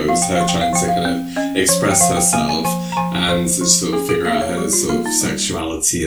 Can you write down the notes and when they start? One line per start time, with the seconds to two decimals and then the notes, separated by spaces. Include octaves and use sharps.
0.09 F3 F5
0.22 G5
0.35 F5
0.41 F3
0.49 G5
0.61 F5
0.72 F3 G5
0.88 F5
1.05 C4
1.36 C#4 D#5
1.69 F3 C#5
1.91 G5
2.01 F3 F5
2.17 G5
2.33 A#3 G#5
2.49 G#5
2.65 F3 G#5
2.92 A#5
2.97 F3 G#5
3.29 F3 C5
3.61 F3
3.93 C#4 G#4
4.09 G#4
4.25 A#3 F5
4.41 C#5
4.57 G3 G4
4.73 F4
4.89 A#3 F4
5.06 D#4
5.21 G3